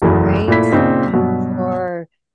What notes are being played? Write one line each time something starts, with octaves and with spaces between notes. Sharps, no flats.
F#1 B1 E2 A3 E4 G#4
A#2 A3 E4 B6
A#2 C#3 C4 D#4
G2 B2 F#3